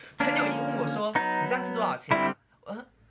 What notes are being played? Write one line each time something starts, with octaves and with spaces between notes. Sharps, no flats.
D3 F3 A#3 C#4 D4
F#3 B3 D#4
D3 G3 C4 E4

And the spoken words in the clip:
朋友一问我说：“你这样吃多少钱呢、啊？”我